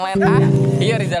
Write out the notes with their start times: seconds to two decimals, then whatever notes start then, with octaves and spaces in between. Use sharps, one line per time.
0.15 G3
0.25 E3
0.34 C#3
0.44 G3
0.54 B2